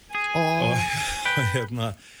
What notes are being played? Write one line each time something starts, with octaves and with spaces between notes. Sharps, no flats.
G#4 G#5
B4 G5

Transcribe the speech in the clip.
Og og, og hérna